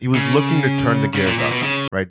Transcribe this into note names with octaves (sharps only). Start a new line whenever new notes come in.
C#3
C#3
A#2
A#2
B2
C#3